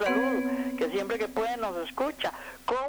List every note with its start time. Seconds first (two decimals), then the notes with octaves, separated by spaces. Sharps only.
0.06 B3 C4 B4 C#5 F#5 G#6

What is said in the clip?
saludo, que siempre que puede nos escucha. ¿Cómo